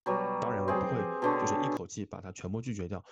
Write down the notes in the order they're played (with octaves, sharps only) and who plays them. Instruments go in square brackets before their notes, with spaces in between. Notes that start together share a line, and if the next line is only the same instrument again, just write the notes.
[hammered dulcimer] B2 F#3 G3
C4 G4 G#4
B2 D3 C#5